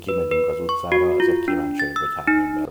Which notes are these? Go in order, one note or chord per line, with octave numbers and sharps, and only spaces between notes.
B4
B4
C#6
F#4
F4
D4
A6
E6
D#4